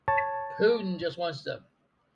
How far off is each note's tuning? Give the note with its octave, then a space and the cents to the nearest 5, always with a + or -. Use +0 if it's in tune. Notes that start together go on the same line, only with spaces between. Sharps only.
C#5 -5 A5 +0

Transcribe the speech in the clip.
Putin just wants to